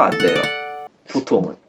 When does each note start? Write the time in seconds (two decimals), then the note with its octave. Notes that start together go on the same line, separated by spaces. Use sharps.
0.12 A4
0.20 F#5
0.28 D#5
0.36 D5
0.43 F#5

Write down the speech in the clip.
안 돼요. 보통은